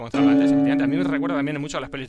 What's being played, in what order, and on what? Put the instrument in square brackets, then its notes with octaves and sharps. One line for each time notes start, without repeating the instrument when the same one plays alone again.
[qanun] D3 D5 [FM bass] C#4